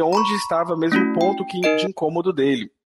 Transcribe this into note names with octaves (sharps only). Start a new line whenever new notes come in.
A#5 B5 C#6
A3 C#4 E4 F#4
G5
D#4 A#4 D#5 D7